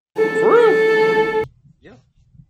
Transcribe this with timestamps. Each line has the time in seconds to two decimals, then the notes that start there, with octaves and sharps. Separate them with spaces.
0.17 A4
0.53 A4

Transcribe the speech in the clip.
For real. Yeah.